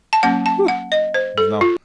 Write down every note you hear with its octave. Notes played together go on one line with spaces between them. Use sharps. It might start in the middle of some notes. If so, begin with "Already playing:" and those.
A5
F#3 A#3 C#4 F#5
A5
F#5
D#5
C5
A4
F4